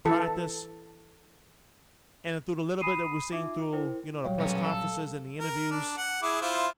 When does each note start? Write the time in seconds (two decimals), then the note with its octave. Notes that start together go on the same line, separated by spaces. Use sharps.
0.05 E3 A4
2.81 G#5 B5 D#6 C7 D#7
3.32 D#4 F4 E5 D6
3.73 E4 A#4 C5 G5
4.24 A#2 F#3 G3 C#5 F5 G5
4.40 B1 C#4
4.65 A4 F5
5.40 A#4
5.71 D4
5.97 F#5
6.22 E4 G#4 D6
6.41 E4 F4 C5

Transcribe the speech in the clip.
practice, and through the little bit that we're seeing through you know the press conferences and the interviews,